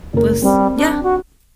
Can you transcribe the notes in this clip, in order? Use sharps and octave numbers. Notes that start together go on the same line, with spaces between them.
F#1 A#4
G3 C4
D4
F#4